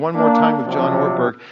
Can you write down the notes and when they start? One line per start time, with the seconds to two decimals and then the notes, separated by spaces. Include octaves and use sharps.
0.15 A#3 D4
0.65 C3 F3 F#3 D4